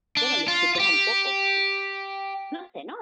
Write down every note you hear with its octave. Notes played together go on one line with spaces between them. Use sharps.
D4
F4
F4
G4